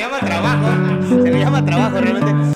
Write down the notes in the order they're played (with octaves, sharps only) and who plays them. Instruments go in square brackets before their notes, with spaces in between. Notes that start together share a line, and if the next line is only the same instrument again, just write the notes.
[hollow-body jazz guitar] G2
D3
F#3
G2
[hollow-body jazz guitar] G2 [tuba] B3
[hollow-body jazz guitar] D3
G2
B3
[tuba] A3 [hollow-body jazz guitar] B3
[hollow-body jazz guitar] D3